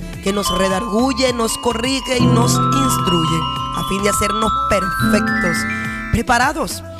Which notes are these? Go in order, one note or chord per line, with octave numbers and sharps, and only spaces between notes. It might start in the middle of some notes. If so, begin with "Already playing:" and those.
Already playing: D3 F3
D6
D6
C6
A5
B5
B5
B5
B5
C3 F3 B3 E4 C6
D6
E6
D6
C6
B5
B5
C6
B5
C6
D6
C6
E6
E6
D6
E6
G6
G6
B2 A3 C4 F6
A6
B6
C7
D7